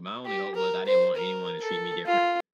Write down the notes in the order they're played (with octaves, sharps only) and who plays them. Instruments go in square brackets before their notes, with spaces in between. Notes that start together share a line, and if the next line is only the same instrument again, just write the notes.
[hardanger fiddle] G4
A#4
C5
A#4
A4
F4